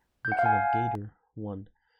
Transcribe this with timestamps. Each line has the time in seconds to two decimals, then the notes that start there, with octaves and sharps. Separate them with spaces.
0.25 G6
0.32 F#5
0.39 F5
0.46 G#5